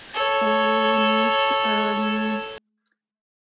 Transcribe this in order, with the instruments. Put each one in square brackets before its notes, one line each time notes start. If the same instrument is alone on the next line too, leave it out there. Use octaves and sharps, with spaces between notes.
[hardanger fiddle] A4 C#5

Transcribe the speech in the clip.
Und ähm,